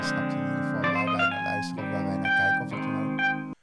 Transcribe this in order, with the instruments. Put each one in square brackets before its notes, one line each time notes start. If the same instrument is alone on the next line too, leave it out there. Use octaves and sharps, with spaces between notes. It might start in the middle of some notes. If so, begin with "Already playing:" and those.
Already playing: [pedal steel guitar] D3 F3 G#3 C4
F3 C4 D5
C5
D#5
F5
G#5
D#3 G3 C4
G5
D#3 G#3 C4
G5